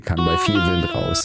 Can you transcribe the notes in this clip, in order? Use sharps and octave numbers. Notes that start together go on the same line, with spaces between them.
F#4
E4
F4
E4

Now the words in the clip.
kann bei viel Wind raus.